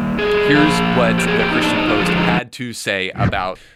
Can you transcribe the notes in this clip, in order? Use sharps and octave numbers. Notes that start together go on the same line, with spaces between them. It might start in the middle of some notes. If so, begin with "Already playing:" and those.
Already playing: D#3 G3 A#3
G#4
A#2 F3 A#3 F5
G4
G#4
G4
D#4
D4
D#4
F4
D3 F3 G#3
D#4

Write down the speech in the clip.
Here's what the Christian Post had to say about